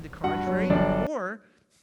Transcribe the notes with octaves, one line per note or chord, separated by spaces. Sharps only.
G2 F#4 F#5
F#3
G1 D4 D5